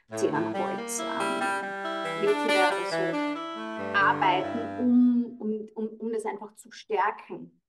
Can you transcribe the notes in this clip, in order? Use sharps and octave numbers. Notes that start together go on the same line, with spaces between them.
A2
A2
G3
A#3
E4
G3
G3
G3
E4
E3
D4
D4
G3
E3
D4
E4
A3
G2
D3
E4
G2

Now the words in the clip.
Zedernholz, ähm, oder so, arbeiten, um, um, um, um das einfach zu stärken.